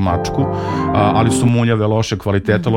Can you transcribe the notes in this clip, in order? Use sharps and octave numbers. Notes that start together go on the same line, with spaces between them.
G2 D3 F3 G5
G2 D3 F3
F2 D#3 G3 B5
C6
F5
F2 D#3 G3 G5
C3 G3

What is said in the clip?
mačku, a, ali su muljave, loše kvalitete, mm -hmm.